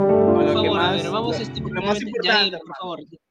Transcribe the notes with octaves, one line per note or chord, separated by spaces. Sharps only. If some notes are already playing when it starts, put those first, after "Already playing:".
Already playing: D3 G3
G2 A3
D4 F4
G2
D3
C3
D2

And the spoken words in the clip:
Con Por lo que favor, más. a ver, vamos lo- este, lo más importante, Yair, por favor.